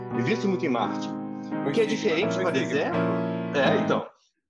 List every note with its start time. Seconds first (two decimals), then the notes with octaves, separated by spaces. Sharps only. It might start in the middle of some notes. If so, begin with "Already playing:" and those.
Already playing: B2 G3 B3
0.11 B2 G3 B3
0.81 D#3 G#3 C4 D#4
1.51 D#3 G#3 C4 D#4
2.22 A#2 F3 A#3 C#4 E4
2.92 A#2 F3 A#3 C#4 E4
3.62 A2 E3 G#3 C4 D#4